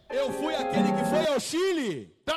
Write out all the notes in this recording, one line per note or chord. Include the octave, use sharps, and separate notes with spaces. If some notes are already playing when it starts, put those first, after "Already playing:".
G#4 C5 D5 A5
C#4 G4
C4 G#4 F5
C3 E3 G3 A#3 C#5 A5
E4 F#4